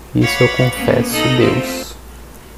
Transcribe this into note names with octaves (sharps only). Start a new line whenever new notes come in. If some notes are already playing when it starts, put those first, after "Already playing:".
C#5 F5 F#5 B5 D6 A6
A#3 B3 C#4
B2 D#4 A4 F#6 A#6
A3 C4 F4 C5 E5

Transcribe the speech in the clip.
isso eu confesso, Deus.